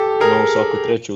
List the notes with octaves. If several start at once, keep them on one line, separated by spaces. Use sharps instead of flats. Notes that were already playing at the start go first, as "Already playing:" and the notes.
Already playing: G4 A4
G#4 A#4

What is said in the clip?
Ima u svakoj trećoj